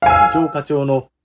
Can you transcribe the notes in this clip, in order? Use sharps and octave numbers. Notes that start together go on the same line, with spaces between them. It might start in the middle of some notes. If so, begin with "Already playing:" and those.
F5 G#5 E6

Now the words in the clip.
次長課長の